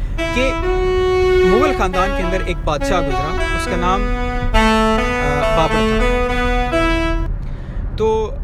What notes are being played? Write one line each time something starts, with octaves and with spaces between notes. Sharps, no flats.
E4
F#4
C#4
E4
C#4
F#4
E4
B3
A3
B3
A3
A3
B3
B3
E4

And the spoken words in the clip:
कि मुग़ल ख़ानदान के अंदर एक बादशाह गुज़रा उसका नाम uh, बाबर था। तो